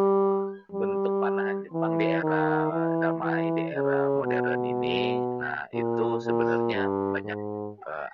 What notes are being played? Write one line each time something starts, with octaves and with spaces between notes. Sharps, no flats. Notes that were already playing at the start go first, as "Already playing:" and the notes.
Already playing: G3
G3
E3
D#3
E3
E3
C#3
B2
A#2
A#2
G2
G#2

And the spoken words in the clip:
bentuk panahan Jepang di era damai, di era modern ini, nah itu sebenarnya banyak uh,